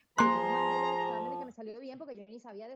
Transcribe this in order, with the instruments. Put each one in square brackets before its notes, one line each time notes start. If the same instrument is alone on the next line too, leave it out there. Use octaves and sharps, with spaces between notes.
[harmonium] F3 [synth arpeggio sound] A#3 F#6 [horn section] G#4 A#5 [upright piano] C6